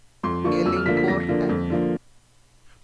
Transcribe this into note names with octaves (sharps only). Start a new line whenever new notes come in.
F2 C6
D3 F3 A#3 C#6
F2 E6
F6
D3 F3 A#3 B6
B6
F2 A#6
D3 F3 A#3
F2
D3 F3 A#3